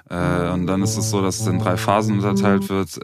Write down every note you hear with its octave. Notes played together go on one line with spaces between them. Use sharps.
D3
A2
A2
A#2
G3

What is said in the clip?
Äh, und dann ist es so, dass es in drei Phasen unterteilt wird.